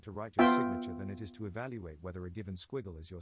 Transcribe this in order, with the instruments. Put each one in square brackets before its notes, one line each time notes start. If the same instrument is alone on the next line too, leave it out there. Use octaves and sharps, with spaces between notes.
[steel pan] B3 F4 E5 G5